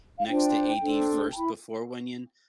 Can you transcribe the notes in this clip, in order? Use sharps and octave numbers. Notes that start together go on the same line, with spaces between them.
F5
D4 F4 C5 G5
D4 A4 C5
A5
E4 B5